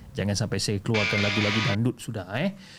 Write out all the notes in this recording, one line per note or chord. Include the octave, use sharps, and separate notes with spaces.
A2
G3 G#3
B2 G3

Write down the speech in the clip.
jangan sampai saya keluarkan lagu-lagu dandut sudah eh.